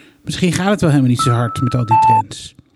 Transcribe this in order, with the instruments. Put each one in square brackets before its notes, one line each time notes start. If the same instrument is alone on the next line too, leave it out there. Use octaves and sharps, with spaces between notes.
[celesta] E6
A5